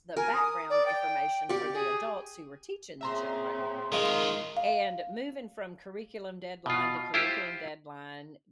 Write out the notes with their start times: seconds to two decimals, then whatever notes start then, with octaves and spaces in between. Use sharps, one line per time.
0.17 A#4 G#5
0.33 D#6
0.69 D5
0.85 G5
1.49 G4 D5
1.73 G#4
3.01 A#2 C#3 C4 E5 A#5 C6
3.92 D#3 G#3 F4 A#4 F5
4.57 F5
6.66 B2 F4
7.14 E4 F4 G4 C5